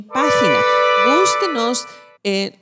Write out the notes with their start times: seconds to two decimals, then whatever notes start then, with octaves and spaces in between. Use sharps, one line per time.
0.11 A4 B4 D5 B5 D6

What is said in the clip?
página. Búsquenos eh,